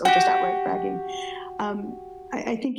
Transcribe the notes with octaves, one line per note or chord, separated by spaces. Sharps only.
F#4 G4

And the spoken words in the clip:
or just outright bragging um, I, I think